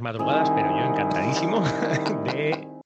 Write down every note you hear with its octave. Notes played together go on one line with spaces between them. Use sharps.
D#3 G3 C4 E4 G#4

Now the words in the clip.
madrugadas, pero yo encantadísimo de